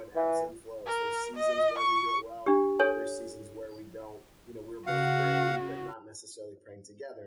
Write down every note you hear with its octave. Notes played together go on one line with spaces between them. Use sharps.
E3
A#4
D#5
C#6
D4 G4
A4 C#5 G#5
C#3 F#4 F5 F#5